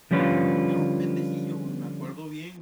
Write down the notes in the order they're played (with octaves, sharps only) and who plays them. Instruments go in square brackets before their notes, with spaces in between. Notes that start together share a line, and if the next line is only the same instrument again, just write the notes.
[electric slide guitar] D3 F3 G3 C#4 F4 B4